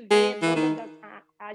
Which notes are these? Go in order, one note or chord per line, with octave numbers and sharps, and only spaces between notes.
G#3
E3
D#3